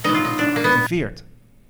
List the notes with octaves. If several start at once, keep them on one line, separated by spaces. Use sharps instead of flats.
B2 F#3 D#4
F4
D#4
D4
A#3
B3